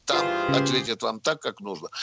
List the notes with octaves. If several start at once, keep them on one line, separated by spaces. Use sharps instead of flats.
G2 E3 F4 G4 G#4 C5
C#3